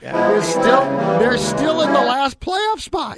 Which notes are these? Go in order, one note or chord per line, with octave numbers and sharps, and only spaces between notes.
F3 G#3 B3 E4
E3
G3 C4 E4
C#3
E3 G3 A#3
D#2
C#3 E3 G#3
B2
G3 A#3 C#4 E4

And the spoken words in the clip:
Yeah, is still they're still in the last playoff spot.